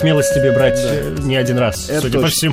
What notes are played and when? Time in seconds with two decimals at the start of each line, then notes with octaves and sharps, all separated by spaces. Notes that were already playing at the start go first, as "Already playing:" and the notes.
Already playing: C#5
1.38 C#5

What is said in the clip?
смелость тебе брать Да. э, не один раз, Это судя по точно.